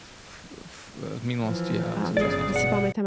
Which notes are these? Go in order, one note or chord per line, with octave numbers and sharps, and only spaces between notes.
E3 F3
G1 C#3 G#4 D5
B2 F#5